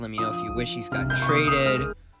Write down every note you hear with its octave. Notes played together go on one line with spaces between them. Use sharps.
F3 D#6
F3
C3 F6
G6
C#6
A#3 D#6
D#6
G#3 F6